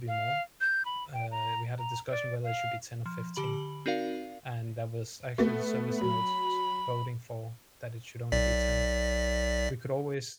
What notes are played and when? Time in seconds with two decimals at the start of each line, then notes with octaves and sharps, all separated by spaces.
0.08 F5
0.61 G6
0.85 B5
1.14 G5
1.31 A#5
1.79 A#5
2.11 D5
2.44 F5
3.06 F3
3.36 D3 G4 B5 F#7
3.86 C4 D#4 F#4 A#4 D5 F5
5.38 A3 B3
6.01 F#3 B5
8.32 B1 D5 B6